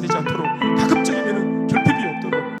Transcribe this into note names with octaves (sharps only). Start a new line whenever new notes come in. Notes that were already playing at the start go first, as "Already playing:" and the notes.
Already playing: D3 F3 B3
A4
B4
A5
E3 A3 C4 B5
A5
G5
D5
G5
A5
G5
B4